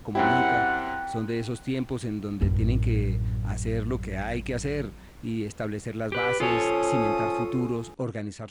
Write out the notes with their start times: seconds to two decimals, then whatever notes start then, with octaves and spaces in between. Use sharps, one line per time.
0.15 F#2 C4 E4 G4 F#5
2.41 A1 F#2
6.12 G4 B4
6.40 F3 C#4 F4 A4 C#5 D#6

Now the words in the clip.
como nunca, son de esos tiempos en donde tienen que hacer lo que hay que hacer y establecer las bases, cimentar futuros, organizar